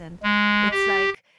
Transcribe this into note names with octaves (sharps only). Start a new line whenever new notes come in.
G#3
G4